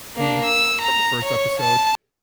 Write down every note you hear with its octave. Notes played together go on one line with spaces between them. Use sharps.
A#3 D4
E6
A#5
C#5
A5